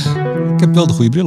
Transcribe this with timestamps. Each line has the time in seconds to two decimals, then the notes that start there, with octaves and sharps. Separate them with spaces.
0.06 D3
0.15 F#4
0.25 B3
0.35 E3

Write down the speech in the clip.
ik heb wel de goede bril